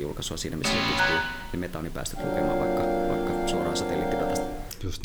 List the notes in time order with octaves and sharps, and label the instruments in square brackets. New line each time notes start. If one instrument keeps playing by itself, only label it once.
[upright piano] A1 [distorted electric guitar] B3 F4
[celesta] A#5 F#6 G#6
[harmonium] F2 F#3 A#3 D4 F5 G5